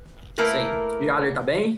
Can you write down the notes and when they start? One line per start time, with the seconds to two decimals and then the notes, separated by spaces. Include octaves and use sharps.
0.38 A3 A#3 E4 A#4 B4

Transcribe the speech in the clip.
Sim. E o Aler tá bem?